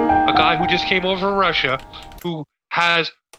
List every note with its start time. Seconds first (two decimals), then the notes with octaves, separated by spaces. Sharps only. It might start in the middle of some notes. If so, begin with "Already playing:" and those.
Already playing: A#3 D#4 G#4
0.09 G5
0.35 F#5
0.60 G5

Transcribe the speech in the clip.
a guy who just came over from Russia, who has